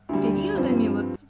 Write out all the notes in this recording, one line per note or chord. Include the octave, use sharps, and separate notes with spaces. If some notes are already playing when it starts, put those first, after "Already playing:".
D2 D3 G3
G2 F3 C4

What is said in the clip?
периодами вот